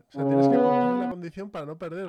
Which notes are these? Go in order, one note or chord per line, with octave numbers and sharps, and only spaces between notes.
C#3
B3